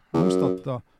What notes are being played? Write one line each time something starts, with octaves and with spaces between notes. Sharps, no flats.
E2
F#2